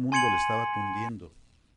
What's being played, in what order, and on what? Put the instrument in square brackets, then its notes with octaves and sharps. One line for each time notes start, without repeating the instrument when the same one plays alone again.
[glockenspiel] G#5 C6 G#6 C#7 D#7 F#7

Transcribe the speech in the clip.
mundo le estaba tundiendo.